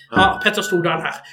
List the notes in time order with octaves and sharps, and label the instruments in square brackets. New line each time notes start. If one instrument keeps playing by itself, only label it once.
[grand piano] F#6